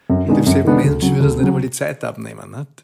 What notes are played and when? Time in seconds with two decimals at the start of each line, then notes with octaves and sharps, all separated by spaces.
0.10 F#2
0.28 D#3 G#3 B3 D4
0.47 F#2
0.65 D#3 G#3 B3 D4
0.84 D2
1.02 C#3 F#3
1.20 D2
1.39 C#3 F#3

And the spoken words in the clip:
Demselben Mensch würde das nicht einmal die Zeit abnehmen, nicht?